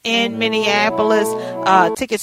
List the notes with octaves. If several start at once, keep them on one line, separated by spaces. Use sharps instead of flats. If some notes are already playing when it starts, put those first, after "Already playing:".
G3
A2
A3
B2
F#3
E4
A3
B2
F#3
E4
A3